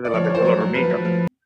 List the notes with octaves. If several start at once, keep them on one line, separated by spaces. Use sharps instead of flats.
D5
F3 C#5
C#5
F3 C5
F#3
F#3
F3 B4
F3
F3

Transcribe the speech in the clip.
se la metió a la hormiga.